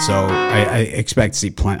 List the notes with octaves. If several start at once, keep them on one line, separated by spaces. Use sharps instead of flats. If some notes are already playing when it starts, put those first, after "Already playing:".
Already playing: D#3
C4
G2 F#4
G3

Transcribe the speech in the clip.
So I, I, expect to see plenty.